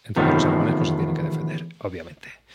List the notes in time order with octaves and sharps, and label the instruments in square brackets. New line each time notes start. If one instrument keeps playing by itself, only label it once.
[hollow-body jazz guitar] E2 A2 C3 D#3 F3